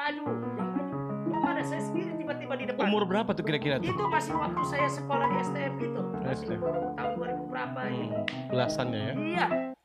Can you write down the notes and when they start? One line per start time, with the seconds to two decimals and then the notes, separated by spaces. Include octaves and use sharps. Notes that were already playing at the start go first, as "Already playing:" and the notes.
Already playing: A#5
0.08 D4
0.26 A#2
0.42 B3
0.59 F#3
0.76 C#4
0.92 C#3
1.09 G#3
1.26 E3
1.33 A#5
1.43 C#4 A5
1.60 C#3
1.77 G#3
1.94 E3
2.11 D#4
2.27 B2
2.45 B3
2.61 G#3
2.77 D#4
2.94 B2
3.11 B3
3.28 G#3
3.44 A3
3.61 D#2
3.79 F3
3.89 C#6
3.95 C#3 C6
4.05 B5
4.12 A3 A#5
4.29 D#2
4.35 B5
4.46 F3
4.57 C6
4.63 C#3
4.79 C#3 C6
4.96 C#3
5.13 A#3 A#5
5.24 B5
5.30 F#3 A#5
5.47 C#3
5.63 C#3
5.80 A#3
5.98 F#3
6.13 D2
6.31 D2
6.48 F3
6.64 D3 E5
6.74 F5
6.81 D2 F#5
6.98 D2
7.04 F5
7.15 F3
7.26 D3 F#5
7.49 B3
7.65 C3
7.82 G#3
7.99 D#3
8.11 D#5
8.15 B3 E5
8.32 C3
8.49 G#3 D#5
8.57 E5
8.64 D#3 D#5
8.83 C4
9.00 C3
9.16 G#3
9.34 F3
9.51 C4 E5